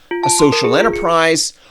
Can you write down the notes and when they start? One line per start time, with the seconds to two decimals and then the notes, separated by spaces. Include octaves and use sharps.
0.11 F4
0.23 A5
0.39 C6
0.52 A#4
0.64 G#4
0.80 F4
0.94 C#7